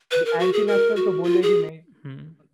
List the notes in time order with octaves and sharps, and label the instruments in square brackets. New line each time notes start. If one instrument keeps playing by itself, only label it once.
[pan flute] B4
A#4
F#4
G#4
A#4
F#4
F4
G#4